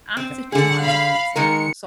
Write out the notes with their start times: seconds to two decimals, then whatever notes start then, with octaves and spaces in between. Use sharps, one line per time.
0.17 C4
0.52 D3 G#4 F#5
0.82 F5 B5
1.36 D#3 G#3 A#4 C#7